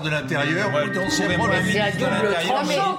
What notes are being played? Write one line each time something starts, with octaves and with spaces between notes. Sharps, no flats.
C3
E3 G4 A#6
A1 D4 D#4 A#5
F#2 C3 D#3
G3 E4 G4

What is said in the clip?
de l'Intérieur ou d'anciens. C'est à double tranchant